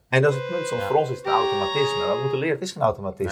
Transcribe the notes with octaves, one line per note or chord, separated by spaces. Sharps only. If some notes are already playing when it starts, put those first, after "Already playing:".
B4 C5
G4 C#5 A#5
G#4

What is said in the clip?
En dat is het punt. Soms Ja. voor ons is het een automatisme. We moeten leren, het is geen automatisme.